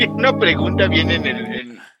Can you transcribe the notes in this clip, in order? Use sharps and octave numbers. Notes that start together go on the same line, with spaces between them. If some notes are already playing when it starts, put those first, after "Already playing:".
Already playing: G#2 D#3 G#3 C#4
C#5
F#2 D3 G3 A#3 C#4 D5
D#5
A#2 F#3 A3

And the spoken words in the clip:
una pregunta viene en el, en